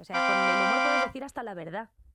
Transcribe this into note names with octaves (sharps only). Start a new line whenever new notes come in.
C4 F5 G5 B5 D6